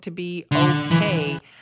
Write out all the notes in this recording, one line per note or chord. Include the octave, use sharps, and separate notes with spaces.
D3
E3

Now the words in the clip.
to be okay.